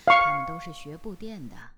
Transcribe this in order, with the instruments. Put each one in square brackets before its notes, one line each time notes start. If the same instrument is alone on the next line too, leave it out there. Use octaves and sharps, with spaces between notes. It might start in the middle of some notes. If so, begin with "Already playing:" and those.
[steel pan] F5 C#6